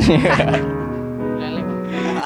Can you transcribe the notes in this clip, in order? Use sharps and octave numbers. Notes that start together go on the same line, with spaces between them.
D#2
C#3 G#3 D#4
B2
G#3 B3 D#4
F#3
B3 F#4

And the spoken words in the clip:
Itu lele bang.